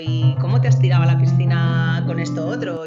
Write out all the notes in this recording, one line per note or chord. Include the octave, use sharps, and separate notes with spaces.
B2
C3
C3
B2
C3
E3
F3
G#3
B3
C4
D4
C4
B3
C4